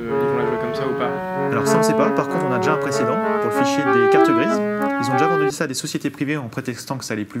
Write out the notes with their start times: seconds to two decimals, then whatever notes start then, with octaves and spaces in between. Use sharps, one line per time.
0.09 C#3
0.40 A3
0.72 C#3
1.03 F#3
1.34 C#3
1.66 A3
1.97 C#3
2.29 F#3
2.60 C#3
2.92 A3
3.23 G#3
3.55 C#4
3.86 G4
4.17 E4
4.49 G#3
4.80 C#4
5.12 G4